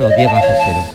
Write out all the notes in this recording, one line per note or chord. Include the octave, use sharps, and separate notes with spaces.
C#5
D#5
F5
A5
F5
C#5
A5